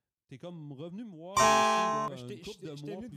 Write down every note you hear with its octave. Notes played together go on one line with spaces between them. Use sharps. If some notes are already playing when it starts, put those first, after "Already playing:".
A3 G4 G#5 A#5 C6 D6